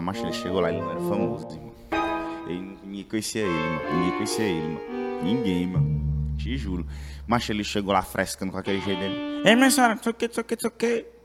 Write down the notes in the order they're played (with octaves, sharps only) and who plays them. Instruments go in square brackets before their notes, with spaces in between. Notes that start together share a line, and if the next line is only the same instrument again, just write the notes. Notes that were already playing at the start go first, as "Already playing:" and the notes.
[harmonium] A#2
D#5
A3
G2
C5
F3
A#2
[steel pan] E4 G#4 D#5 G5 G#5 D#6
[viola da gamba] A4 C5 C#5
D4 F4 F#4
G#4 A#4
B3 G4
A#4
[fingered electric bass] C#2 D3 A3
[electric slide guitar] F#4 A5
D4